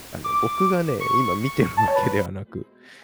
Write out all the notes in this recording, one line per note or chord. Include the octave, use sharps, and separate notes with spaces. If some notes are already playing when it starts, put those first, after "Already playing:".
D6
C#6
A5
C#5
B4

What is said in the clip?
あの、僕がね、今見てるわけではなく、